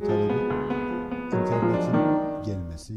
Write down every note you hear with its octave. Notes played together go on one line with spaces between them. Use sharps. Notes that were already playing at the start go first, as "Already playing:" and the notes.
Already playing: F#3 G#3
F3
B3
D2
B3
F3
B3
D#3 F#3
G#3
F3
D4
D#3 D4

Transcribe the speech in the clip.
talebi internetin gelmesi,